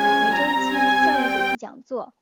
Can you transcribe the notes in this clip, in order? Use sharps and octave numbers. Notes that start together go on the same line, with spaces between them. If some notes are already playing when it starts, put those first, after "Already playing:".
Already playing: F3 G#3 C#4 G#5
G3 C4 A#5
G#5
G5